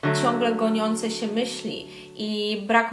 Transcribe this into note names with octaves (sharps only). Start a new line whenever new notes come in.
D3 F#3 A3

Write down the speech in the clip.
ciągle goniące się myśli i brak